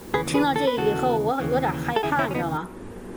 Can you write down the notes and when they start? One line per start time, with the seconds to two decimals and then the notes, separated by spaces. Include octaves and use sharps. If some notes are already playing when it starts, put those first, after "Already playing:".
0.14 D#2 C#3 E3 G#4 B4
0.34 G#4 B4
0.56 A4
0.67 B4
0.77 D#2 C#3 E3 F#4 A4
1.40 D#2 C#3 E3
1.96 A4
2.03 D#2 C#3 E3 E4 G#4
2.19 C#4 E4
2.31 C#4
2.35 B3 D#4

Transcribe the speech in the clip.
听到这个以后，我有点害怕，你知道吗？